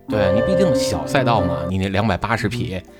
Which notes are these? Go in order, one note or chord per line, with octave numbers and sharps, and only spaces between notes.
C3 C5
D5
C3
D5
C3 C5
C3
C4
C3
C3 D5